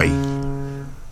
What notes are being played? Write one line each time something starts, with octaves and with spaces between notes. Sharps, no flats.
C#3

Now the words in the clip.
ahí.